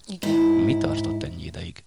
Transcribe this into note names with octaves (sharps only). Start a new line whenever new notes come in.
G#2 E4